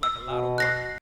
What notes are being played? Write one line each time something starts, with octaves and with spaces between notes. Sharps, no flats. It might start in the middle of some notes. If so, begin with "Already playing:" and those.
E6
B2
F#6 A#6 C7